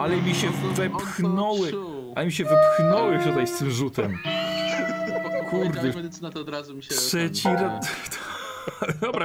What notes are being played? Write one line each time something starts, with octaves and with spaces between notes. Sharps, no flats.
G2 C#3
D#5
F4
D#3 F#3 E5
B4 C5 F5 G5 A#5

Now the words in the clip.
ale mi się to- wepchnąły. ale mi się wypchnąłeś tutaj z tym rzutem. Po- Kurde. Powiedziałeś medycyna, to od razu mi się... Trzeci raz. Dobra,